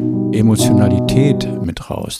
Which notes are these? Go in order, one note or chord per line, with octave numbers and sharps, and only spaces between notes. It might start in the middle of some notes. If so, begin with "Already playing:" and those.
Already playing: B2 G3 D#4
G3
B2
G3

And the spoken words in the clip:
Emotionalität mit raus.